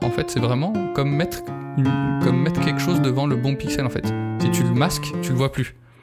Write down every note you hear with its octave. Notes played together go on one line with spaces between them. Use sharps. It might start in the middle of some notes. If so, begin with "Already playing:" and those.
F4
D4
F4
F4
C#3
C#3
F3
C#3
D4
A3
D4
A2
F3
D3
F3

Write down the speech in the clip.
En fait, c'est vraiment comme mettre une, comme mettre quelque chose devant le bon pixel en fait. Si tu le masques, tu le vois plus.